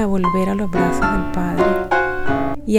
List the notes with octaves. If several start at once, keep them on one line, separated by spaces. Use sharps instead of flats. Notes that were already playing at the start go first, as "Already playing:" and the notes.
C6
C#3 B3 F#4
D2 A5 E6 F6
F#3 F4 F#4 D#5 C6
F#4 C5 F5 F#5 G#5
A1 C#3 F#6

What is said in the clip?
a volver a los brazos del Padre y